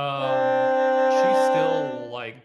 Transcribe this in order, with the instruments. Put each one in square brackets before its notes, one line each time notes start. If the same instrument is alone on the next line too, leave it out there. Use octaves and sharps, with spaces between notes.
[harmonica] C4 D4